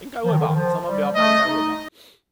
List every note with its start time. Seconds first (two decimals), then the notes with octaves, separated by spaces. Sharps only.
0.24 F3
0.31 D#3
0.38 D3
0.45 D#3
0.54 F3
0.85 G3
1.15 A3 D#5
1.46 D#4